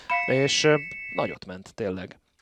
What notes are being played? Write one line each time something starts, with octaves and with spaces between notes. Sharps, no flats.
F5 B5 B6 C#7 E7